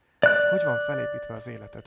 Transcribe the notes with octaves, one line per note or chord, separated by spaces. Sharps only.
D5 F#6